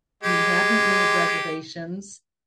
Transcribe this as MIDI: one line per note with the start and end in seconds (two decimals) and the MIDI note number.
0.24 1.55 56
0.24 1.55 67